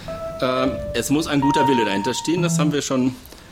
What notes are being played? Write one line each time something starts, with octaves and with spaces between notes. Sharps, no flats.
E5
D5
A#5
E3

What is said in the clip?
Äh, es muss ein guter Wille dahinter stehen, das haben wir schon